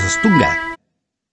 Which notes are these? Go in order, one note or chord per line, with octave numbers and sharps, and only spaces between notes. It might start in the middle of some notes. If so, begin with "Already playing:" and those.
Already playing: E4
B5